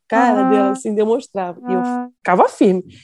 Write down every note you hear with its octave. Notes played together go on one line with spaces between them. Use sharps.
C4
B3
C4
B3